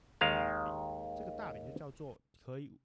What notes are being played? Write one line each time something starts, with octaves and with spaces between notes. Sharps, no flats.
D#2 D#3 G#3 F5